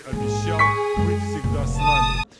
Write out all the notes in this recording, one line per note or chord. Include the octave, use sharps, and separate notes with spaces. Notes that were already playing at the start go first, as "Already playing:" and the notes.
A#1 G#2 G#4
C#6 B6
F#2 G#3
F1 A#2
A5 D#6